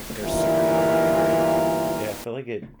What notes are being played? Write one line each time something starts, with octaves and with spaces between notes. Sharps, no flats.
G1 A#2 D#3 E3 A#4